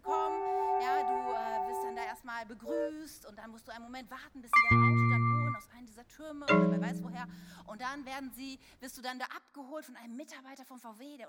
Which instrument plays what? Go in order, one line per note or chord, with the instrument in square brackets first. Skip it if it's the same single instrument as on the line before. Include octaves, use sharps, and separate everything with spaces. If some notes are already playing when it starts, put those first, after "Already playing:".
[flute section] G4 F#5 A5
A#4 D5
[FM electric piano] D6 C7
[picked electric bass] A#2
[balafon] F3 G3 D#4 G#4 C#5 D5